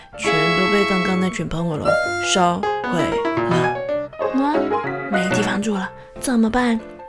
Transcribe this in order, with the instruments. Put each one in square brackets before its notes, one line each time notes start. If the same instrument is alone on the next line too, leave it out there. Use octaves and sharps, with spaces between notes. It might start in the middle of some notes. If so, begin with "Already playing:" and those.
[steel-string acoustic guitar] E4 G#4 F5 [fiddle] E5 [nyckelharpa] C#6
[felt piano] D5 D#5 [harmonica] F5 F6
[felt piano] F4
[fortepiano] G#4
B3
E4
A#4
E4
A#2
B2
G#5
C#5
D4
[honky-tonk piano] G#4 C5 C#5 D#5
G#3 C#4 D#4 E4 F#4
G#4 A#4 G#5 C6
C#3 F#4 B6
F4 F#4 D#5 F#6 C7
B2 F#3 D#4 E7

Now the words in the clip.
全都被刚刚那群喷火龙烧毁了。么？没地方住了，怎么办？